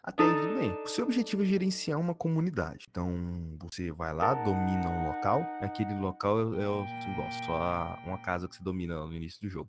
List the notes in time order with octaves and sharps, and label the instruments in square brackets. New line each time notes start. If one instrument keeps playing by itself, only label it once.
[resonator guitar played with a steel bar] D4 D#4 A4
[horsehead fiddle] D#4 F#5 [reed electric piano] A#4 A5
[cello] A#2 G5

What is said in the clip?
Até aí tudo bem. O seu objetivo é gerenciar uma comunidade. Então você vai lá, domina um local. Aquele local é, é igual, só uma casa que você domina no início do jogo.